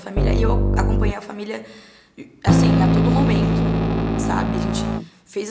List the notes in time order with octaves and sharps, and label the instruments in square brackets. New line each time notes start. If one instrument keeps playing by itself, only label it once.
[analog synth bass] G1
[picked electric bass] A1 E3 B3 C4